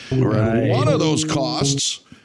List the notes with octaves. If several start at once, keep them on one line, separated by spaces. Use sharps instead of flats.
C3
A#2
A2
A#2
C#3
D#3
C#3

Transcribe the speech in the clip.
right? And one of those costs